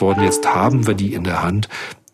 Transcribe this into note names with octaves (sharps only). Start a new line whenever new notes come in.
G5
D4 A4 A5
D4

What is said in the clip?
worden, jetzt haben wir die in der Hand